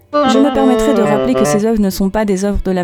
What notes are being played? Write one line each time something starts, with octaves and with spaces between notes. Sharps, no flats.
D4
C4
A3
C4
A3
G3
D3
C3
C3
D3